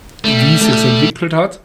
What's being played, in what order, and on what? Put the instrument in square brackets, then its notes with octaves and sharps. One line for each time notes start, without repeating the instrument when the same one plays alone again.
[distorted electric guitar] G3 [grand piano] A3
[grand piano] A3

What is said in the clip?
wie es sich entwickelt hat.